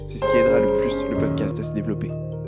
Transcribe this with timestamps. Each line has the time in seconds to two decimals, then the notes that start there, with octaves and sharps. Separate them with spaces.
0.22 G#3 C5
0.46 C#3
0.68 G#3
0.91 C#4
1.14 F#2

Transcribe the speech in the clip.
C'est ce qui aidera le plus le podcast à se développer.